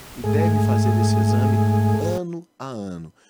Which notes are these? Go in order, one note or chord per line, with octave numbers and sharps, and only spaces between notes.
G#2 A3 G#4